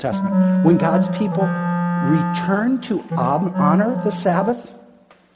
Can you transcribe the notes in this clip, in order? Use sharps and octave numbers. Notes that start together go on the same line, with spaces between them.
G3
G3
F#3
G3
F#3
F3
E3
F3
E3
F3
F#3
F3
F3